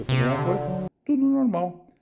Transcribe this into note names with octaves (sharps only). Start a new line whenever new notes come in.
C3
D3
F#3